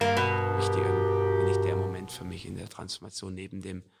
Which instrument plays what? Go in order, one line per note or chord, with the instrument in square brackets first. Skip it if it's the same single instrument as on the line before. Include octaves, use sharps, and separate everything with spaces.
[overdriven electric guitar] G2 [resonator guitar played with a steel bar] A#3
[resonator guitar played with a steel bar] B2 [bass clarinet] A#4
[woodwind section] F#4 G4